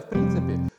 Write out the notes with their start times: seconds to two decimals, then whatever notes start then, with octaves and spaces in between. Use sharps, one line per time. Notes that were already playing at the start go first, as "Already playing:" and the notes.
0.14 F2 C3 G3